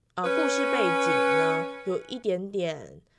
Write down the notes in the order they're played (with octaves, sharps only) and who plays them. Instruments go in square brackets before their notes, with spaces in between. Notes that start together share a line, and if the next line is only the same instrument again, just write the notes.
[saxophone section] C#4 B4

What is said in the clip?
呃故事背景呢，有一点点，